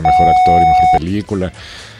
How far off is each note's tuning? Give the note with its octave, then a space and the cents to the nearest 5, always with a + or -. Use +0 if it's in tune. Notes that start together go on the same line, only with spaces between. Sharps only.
F#5 -5